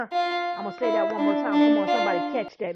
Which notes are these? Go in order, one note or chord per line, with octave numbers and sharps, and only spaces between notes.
F4
E4
D4
D4
F4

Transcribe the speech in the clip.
I'm going to say that one more time. Come on, somebody catch that.